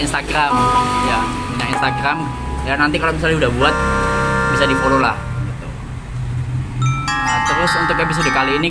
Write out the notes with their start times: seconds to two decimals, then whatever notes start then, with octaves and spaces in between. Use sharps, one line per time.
0.50 B3
0.75 B5
1.08 D6
1.75 G#5
3.60 A#4 C5 D5
6.82 E6 D7
7.08 G#5 C6 D6 G#6 A#6 E7
7.26 A5 A#6 C7 E7 F#7
7.46 C#6 D#6 F6 G#6 B6
7.67 E6 F6 G6 A6 A#6
8.20 D6 E6 G6 A6 A#6 C#7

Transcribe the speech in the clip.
Instagram. Ya punya Instagram. Ya nanti kalau misalnya udah buat bisa di follow lah gitu. Nah, terus untuk episode kali ini